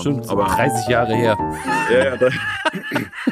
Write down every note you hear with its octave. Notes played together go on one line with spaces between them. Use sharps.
A#2 A3
A#1
A#5
A5
A#2 A3 G5
F#5
D#2 D#5
F#5
D#3 F#3 C4 A5
A#5
D#2 A5
D#3 F#3 C4
F#2